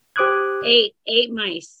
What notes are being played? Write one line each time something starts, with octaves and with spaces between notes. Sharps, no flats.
G4 C5 D6 D#6 F#6 G#6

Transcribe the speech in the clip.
eight, eight mice.